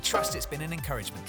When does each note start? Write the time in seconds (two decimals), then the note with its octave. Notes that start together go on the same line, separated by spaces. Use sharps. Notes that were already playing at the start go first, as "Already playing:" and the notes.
0.14 G4 C#5 D#5